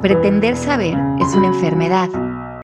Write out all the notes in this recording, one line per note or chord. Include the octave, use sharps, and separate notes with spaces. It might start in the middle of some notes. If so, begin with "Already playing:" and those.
Already playing: E1
E3
E1
C#3
C6
F#3 B5
F#3
B1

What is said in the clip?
Pretender saber es una enfermedad.